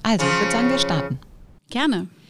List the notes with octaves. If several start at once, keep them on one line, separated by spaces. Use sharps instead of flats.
C#3 F3 C#4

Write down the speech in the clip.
Also, ich würde sagen, wir starten. Gerne.